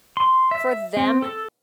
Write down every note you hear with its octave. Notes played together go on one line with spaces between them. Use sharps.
C6
E5
C4
A4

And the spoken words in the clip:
For them,